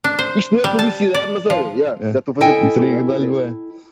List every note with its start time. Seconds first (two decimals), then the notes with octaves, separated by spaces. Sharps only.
0.04 D4
0.19 C5
0.64 G3
0.79 A5
1.14 D5
1.50 F3
2.41 E4 A4 D#5 G5 G#5